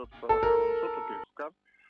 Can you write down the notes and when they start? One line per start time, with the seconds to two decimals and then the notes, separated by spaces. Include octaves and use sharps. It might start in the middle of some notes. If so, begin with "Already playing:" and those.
0.29 A4
0.43 A#4